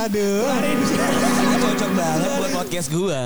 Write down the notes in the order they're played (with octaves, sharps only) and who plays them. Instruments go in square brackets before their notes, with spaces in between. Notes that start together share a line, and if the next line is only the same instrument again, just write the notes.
[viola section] E3 G3 G#3 B3 C#4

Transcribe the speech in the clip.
Aduh. Ini cocok banget buat podcast gue.